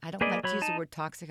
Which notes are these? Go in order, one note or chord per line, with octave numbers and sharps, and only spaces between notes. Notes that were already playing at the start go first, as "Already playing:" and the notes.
A#3 G#4 B4 D5 D#5
F#3 C#5 B5
D#4 A5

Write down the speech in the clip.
I don't like to use the word toxic.